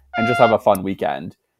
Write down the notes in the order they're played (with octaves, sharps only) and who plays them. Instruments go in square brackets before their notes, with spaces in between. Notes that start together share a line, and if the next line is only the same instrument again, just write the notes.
[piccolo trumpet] F5